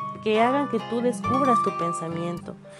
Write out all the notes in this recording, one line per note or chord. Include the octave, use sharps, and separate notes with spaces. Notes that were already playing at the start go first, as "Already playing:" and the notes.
Already playing: D#5 C#6
F4 G#4 B4 D5
F4 G#4 C5 D#5
F4 A4 D5 D6
C#6
D6
D#6
G4 C5 D#5 D6
F4 A#4 D5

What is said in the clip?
que hagan que tú descubras tu pensamiento.